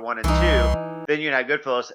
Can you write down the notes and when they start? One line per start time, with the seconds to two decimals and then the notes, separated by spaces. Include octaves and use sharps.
0.24 C2 E3 D#4